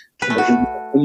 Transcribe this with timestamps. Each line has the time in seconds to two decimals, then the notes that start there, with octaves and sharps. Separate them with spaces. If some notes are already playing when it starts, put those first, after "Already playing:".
0.22 B4
0.30 A3
0.38 F#4